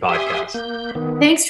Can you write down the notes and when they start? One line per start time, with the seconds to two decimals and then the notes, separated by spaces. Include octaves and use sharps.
0.09 G4 E5 G#5 C6 D#6
0.54 A#3 G6
0.95 D#3 B3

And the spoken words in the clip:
podcast. Thanks,